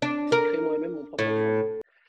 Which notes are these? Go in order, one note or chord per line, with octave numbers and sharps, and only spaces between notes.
D4
A#4
A2